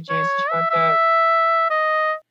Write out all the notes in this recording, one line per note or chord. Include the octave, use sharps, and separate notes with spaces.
C#5
E5
E5
D#5